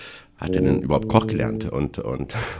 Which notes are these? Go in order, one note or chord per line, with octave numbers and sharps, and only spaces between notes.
F#2
A2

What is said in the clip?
hat er denn überhaupt Koch gelernt? Und, und,